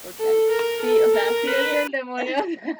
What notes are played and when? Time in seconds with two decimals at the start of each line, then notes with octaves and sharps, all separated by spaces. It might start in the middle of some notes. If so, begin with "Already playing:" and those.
0.18 A4
0.51 A#4
0.82 A4
1.15 A#4
1.47 B4